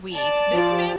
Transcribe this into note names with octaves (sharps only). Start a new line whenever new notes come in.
D5 A5
F3